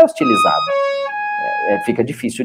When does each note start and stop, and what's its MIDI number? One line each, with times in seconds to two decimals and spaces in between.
0.22 0.63 87
0.68 1.06 73
1.07 1.95 80